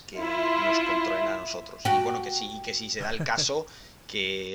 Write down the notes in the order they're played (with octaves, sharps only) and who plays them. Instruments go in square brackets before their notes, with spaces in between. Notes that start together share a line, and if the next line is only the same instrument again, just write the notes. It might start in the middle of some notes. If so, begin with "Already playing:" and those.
[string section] E4 F4
[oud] F#4 G4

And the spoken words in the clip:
que nos controlen a nosotros. Y bueno, que sí, que si se da el caso, que